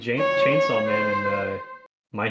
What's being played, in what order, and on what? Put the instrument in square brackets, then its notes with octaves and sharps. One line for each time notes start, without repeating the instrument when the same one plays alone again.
[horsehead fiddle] C#5
C#5
C5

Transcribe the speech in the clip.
Jan- Chainsaw Man and uh, My